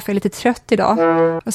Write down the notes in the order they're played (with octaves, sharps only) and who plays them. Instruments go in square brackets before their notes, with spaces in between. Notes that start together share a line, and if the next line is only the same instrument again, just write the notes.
[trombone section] E3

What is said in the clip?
för jag är lite trött idag. Och